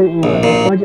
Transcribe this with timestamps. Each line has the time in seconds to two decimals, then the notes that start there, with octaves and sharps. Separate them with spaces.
0.23 A#1
0.43 A#2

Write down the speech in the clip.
É, pode,